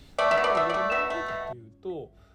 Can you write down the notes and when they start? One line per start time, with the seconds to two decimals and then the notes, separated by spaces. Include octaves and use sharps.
0.18 A3 D5
0.31 E5
0.38 B2
0.44 D5
0.55 A3 E5
0.70 A3 D5
0.92 B2 E5
1.10 A3
1.28 B2